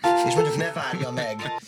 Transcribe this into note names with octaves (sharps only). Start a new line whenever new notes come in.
F4 G4 A#4 F5 A5
A4
F4 A#4 D#5 A5